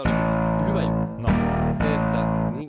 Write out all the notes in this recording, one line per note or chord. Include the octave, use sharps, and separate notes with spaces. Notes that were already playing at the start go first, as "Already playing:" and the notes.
A1
D#1 D#2 G3 A#3
A1